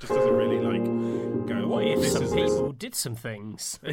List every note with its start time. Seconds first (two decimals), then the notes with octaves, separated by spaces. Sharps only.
0.10 A#3 G#4 C5
0.30 A#2
0.51 A#2
0.73 G3
0.92 A#3
1.13 A#2
1.34 A#2
1.56 G3
1.75 G3 G#4 C5
1.97 F2
2.03 G4 A#4
2.17 A#3
2.31 G#4 C5
2.37 D#3